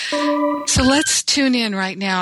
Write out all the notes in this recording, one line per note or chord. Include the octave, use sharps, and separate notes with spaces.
D4 D5 B5
G6